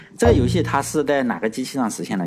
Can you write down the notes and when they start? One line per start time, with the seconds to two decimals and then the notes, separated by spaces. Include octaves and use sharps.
0.25 A#1 F2